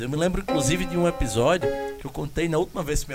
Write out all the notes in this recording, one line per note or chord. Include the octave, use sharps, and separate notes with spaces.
C4 C#4
C#4 G#4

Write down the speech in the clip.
Eu me lembro, inclusive, de um episódio que eu contei na última vez que me